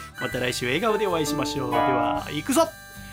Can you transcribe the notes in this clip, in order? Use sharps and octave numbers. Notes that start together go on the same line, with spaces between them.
F#6 B6
A4
D4
D5 D#5 F5 F#5 G#5 B5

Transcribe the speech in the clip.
また来週笑顔でお会いしましょう。では行くぞ。